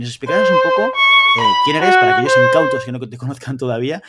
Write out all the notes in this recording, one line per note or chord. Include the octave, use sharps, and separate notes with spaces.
C5
C#6
B5
F#4
C5